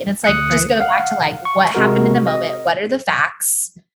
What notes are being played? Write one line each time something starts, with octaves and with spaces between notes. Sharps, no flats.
D2 D#6 F#6 C#7
F5 F#5
C#6
C3 G#3 F#4 A#4
D#5